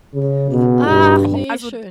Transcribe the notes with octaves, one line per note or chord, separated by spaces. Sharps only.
C#3
B2
G2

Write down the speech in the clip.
Ach, nee, also, schön.